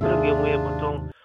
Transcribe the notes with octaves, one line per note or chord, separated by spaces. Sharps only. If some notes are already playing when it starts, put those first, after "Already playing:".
D#2 G#2 C3 D4 F4 G#4 E5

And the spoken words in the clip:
그런 경우에 보통